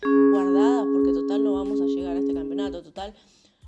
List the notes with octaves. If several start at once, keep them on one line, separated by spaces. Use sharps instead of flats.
C#4 G#4